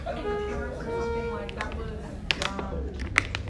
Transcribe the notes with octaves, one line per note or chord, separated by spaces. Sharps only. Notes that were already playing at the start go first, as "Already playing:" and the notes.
G#4
A#4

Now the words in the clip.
something like that was um,